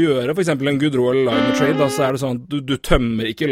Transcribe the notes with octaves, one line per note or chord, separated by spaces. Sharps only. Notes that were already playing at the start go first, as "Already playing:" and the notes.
C4 D4
G#4